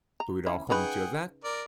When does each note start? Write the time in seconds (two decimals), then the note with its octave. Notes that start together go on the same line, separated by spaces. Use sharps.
0.20 A#5
0.46 C#4 E4
0.70 C#3 D#4 G#4 B4 F#5 G5
1.44 A#4 D5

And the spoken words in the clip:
túi đó không chứa rác,